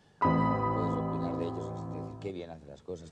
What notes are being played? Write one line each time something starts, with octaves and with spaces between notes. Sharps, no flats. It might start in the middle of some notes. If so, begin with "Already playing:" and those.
A1 C4 B5 D#6